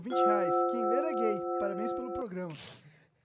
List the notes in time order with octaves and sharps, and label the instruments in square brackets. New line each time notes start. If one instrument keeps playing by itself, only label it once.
[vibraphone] F4 C5 F#5 E6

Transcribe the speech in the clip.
20 reais. Quem ler é gay. Parabéns pelo programa.